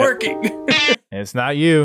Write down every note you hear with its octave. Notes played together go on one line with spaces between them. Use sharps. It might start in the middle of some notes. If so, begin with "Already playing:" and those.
Already playing: F#4
A4
D#4 G4
D#4
D4